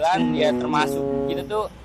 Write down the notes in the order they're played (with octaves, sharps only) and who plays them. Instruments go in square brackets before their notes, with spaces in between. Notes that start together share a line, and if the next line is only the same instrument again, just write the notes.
[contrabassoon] E3 [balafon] B3
[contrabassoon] D#3
C#3
[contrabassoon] B2 [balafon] B3
[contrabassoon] D#3
[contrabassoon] C#3 [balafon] E4
[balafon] B3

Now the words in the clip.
ya termasuk kita tuh